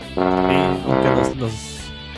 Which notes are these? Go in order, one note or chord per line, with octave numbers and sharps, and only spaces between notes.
F#2
C2